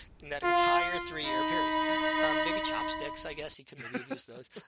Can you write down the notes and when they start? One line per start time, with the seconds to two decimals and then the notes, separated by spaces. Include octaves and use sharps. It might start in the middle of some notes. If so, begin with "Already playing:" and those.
0.44 F4
1.24 D#4 B5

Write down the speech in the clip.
in that entire three year period. Um, maybe chopsticks, I guess he could maybe use those.